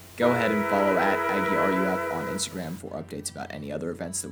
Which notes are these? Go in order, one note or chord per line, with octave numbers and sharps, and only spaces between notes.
E4 G#4 A#4 B4